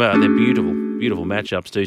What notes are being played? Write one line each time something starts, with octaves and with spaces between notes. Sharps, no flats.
A3 C#4 D4 F#4 G#4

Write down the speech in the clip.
Uh, they're beautiful, beautiful matchups too.